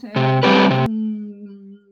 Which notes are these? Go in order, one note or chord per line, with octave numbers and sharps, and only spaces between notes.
C3
G3 C4 G4 B4
C3